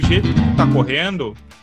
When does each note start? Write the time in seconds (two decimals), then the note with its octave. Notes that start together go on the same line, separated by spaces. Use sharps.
0.03 A#1 F2 G#2
0.23 E2 C3 E3
0.36 E2 G#2 D#3 A#3
0.57 D2 C3 A3 D4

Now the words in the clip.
jeito que tu tá correndo,